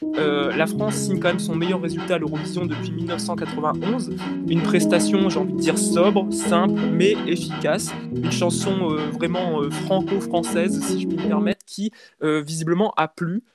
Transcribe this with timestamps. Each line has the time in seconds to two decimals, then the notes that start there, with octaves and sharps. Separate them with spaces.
0.02 D#4
0.21 F#3
0.39 E4
0.57 G#3
0.75 C#3
0.94 G#3
1.12 E3
1.30 G#3
1.49 E4
1.68 F#3
1.86 E4
2.04 F#3
2.23 D#3
2.41 F#3
2.59 A#2
2.78 F#3
2.96 E4
3.14 G#3
3.33 E3
3.52 B3
3.70 E3
3.88 B3
4.06 F#3
4.25 C#4
4.44 E3
4.62 G#3
4.81 D#4
4.99 G#3
5.17 E4
5.35 F#3
5.54 E4
5.72 G#3
5.91 E4
6.10 G#3
6.28 E4
6.45 G#3
6.64 E3
6.82 B3
7.01 E4
7.20 F#3
7.38 D#3
7.56 A#3
7.75 E3
7.93 A#3
8.11 B2
8.30 G#3
8.48 E3
8.67 B3
8.85 E3
9.04 A#3
9.22 F#3
9.41 A#3
9.59 D#3
9.77 F#3
9.96 E4
10.14 A#3
10.32 E4
10.51 G#3
10.69 C#4
10.88 F#3
11.06 E4
11.24 G#3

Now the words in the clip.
Euh, la France signe quand même son meilleur résultat à l'Eurovision depuis 1991, une prestation, j'ai envie de dire, sobre, simple, mais efficace, une chanson euh, vraiment euh, franco-française, si je puis me permettre, qui visiblement a plu.